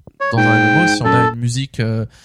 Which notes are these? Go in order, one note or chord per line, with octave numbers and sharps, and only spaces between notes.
C#5
G#2 G5
F#2 A4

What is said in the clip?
dans un MMO, si on a une musique, euh,